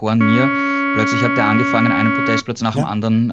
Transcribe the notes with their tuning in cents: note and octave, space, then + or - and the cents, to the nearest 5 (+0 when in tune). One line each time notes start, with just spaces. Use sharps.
C#4 +15